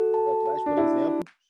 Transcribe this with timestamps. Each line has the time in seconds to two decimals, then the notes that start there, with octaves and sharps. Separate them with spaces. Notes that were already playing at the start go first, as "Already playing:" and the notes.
Already playing: F#4 A4
0.14 A5
0.46 A5
0.66 D4
0.77 E4 G4